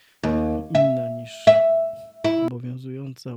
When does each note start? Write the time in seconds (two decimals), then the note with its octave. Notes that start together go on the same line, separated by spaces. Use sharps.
0.23 D#2
0.75 E5
1.47 E5
2.24 E4